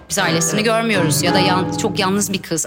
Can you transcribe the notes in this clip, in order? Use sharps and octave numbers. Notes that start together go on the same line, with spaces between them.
E3 F4 G4
G2 B2 C#5
G#2 E3 D4 G#4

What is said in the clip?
Biz ailesini evet. görmüyoruz ya da yan- çok yalnız bir kız.